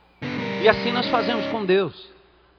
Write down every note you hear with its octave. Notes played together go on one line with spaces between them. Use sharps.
D3 B3
G3 A#4
C#4 D#4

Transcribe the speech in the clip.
E assim nós fazemos com Deus.